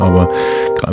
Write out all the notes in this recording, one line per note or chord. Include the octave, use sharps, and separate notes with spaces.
C3 A#4 C6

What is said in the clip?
aber gerade